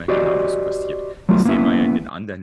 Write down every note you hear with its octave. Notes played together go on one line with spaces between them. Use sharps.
F#4 G4 C5 D5 D#5
F#3 G3 A3 B3 F4
A#3 B3 C#4 E4 E5